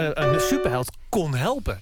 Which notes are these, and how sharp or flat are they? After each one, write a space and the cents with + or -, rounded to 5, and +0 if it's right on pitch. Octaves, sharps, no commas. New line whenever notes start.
F#4 +0 D5 +0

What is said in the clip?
Een, een superheld kon helpen.